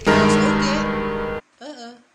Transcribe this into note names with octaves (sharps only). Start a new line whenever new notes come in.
G2 D#3 G#3 A#4